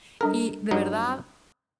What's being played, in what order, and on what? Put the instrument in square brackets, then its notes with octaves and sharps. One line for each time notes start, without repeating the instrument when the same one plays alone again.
[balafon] G3 D4 A4 [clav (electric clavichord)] A#4
[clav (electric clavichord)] G2 F#3 D#4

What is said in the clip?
Y de verdad,